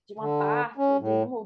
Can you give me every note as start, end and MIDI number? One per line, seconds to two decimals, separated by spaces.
0.19 0.61 50
0.77 0.97 61
0.99 1.23 45